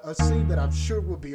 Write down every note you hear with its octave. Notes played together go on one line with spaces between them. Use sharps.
D#2